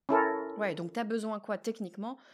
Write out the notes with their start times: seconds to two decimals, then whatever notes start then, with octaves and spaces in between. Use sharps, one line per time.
0.09 C#4 E4 A4 A#4